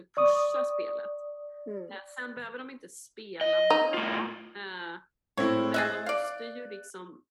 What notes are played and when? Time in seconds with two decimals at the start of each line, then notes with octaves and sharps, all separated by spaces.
0.17 D5 C#6 D#6
3.41 D#5
3.70 D#4
3.94 A2 F4
5.37 A2 C4 E4 C#5
5.74 G#4 D#5 E5 F#6 A6
6.06 D5 F5